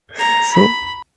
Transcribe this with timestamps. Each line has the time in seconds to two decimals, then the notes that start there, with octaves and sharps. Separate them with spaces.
0.19 A#5
0.52 B5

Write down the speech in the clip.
そう。